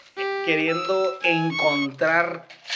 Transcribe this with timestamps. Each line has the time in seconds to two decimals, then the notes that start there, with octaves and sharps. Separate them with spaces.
0.17 G4
0.70 E6
1.22 G#5
1.52 C#6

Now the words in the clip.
queriendo encontrar